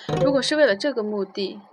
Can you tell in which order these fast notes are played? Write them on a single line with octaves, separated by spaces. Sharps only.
D3 D#3 F#4 F3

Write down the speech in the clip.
如果是为了这个目的。